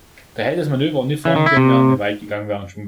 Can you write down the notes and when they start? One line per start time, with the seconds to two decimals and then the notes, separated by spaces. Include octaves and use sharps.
1.25 E3
1.36 D#3
1.46 E4
1.57 C3